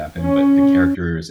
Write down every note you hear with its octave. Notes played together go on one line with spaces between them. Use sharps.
C#4